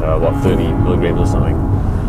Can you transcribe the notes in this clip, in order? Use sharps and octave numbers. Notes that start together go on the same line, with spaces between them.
C#3
E3 G3
C#3
E3 G3
C#3
E3 G3
C#3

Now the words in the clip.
Uh, what, 30 milligrams or something?